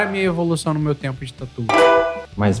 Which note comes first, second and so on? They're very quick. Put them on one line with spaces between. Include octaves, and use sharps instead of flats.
G4 E4 B4